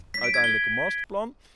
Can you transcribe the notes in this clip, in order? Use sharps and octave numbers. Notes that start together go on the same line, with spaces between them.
B6
D7
G#6
G7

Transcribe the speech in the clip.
uiteindelijke masterplan.